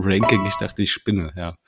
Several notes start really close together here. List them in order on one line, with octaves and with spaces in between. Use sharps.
C#6 E5 B5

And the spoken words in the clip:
Ranking. Ich dachte, ich spinne, ja.